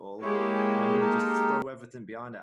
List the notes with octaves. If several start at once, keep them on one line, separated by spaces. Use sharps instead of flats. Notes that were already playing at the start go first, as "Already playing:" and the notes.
G#3 A#3 E4 G4 C#5
D#4 A4 A#4